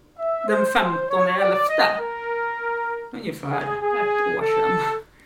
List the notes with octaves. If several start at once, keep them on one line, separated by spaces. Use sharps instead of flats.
E5
C5
C5
C#5
D5
D#5
A#4
G#4
G#4
A4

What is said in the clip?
den 15 elfte. Ungefär ett år sedan.